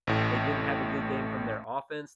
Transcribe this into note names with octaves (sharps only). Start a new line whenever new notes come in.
A1 A2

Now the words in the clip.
They didn't have a good game from their offense.